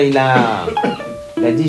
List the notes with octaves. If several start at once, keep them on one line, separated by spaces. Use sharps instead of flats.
G#5
D5
E4